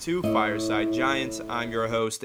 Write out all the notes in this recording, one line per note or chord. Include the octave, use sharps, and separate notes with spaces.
A2 E4 C#5 D#5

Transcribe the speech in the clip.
to Fireside Giants. I'm your host,